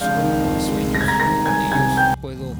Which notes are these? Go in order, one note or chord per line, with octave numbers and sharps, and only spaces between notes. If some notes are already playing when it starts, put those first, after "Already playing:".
Already playing: F2 G#3 D4 F5 F6 G6
D#3
F2
G#3
C2 A#6
G#6
A#5 A#6
D#3 A#5 A#6
G3 G#5 G#6
C3 G#5 G#6
G5 G6